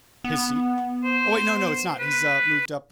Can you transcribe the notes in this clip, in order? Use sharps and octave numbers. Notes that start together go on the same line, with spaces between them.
B3
C5
B4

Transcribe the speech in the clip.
His seat. Oh wait, no, no, it's not. He's uh, moved up.